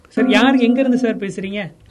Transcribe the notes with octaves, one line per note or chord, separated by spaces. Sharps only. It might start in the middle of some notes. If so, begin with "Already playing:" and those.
B3 C4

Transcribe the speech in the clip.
சார் யார் எங்க இருந்து சார் பேசுறீங்க?